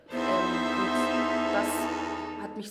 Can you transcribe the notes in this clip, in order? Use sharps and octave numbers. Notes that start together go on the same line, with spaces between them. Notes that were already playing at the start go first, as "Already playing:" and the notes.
E2 B3 D#4 A4 C5 E5